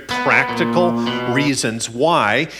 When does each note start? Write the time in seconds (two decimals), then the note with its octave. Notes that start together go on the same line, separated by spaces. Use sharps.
0.11 B3
0.49 A#2
1.07 B2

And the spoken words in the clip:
practical reasons why.